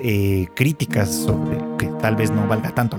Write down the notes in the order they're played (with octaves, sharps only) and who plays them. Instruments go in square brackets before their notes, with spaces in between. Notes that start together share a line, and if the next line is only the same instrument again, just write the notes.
[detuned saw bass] D#3 [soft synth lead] A#3